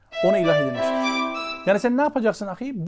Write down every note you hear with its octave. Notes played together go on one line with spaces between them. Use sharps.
E5
D5
C4 E4 G4 E5
D6
E6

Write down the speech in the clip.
Ona ilah edilmiştir. Yani sen ne yapacaksın ahi?